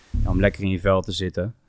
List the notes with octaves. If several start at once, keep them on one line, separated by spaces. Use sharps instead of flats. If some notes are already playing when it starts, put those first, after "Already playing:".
D1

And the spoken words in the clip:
ja, om lekker in je vel te zitten.